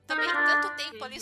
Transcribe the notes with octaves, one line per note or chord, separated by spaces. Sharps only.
D#4
A#4
F4
D4